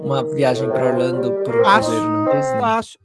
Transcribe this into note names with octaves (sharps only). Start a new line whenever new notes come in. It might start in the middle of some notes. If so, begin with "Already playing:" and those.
Already playing: D#3
A2
A2
C3
C3
F3
G3
G3
A#3
C4
C4
D#4
C4